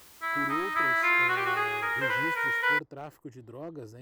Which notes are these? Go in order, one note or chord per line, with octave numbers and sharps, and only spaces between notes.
E4
D#4
E4
F4
F#4
G4
F#4
G#4
A#4
C5
B4
A#4
B4